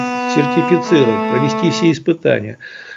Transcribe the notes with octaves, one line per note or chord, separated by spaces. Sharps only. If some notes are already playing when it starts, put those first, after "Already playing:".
Already playing: B3
A3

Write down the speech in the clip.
сертифицировать, провести все испытания,